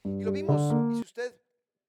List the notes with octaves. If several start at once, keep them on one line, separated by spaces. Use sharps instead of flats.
G2
G3
D3
A#3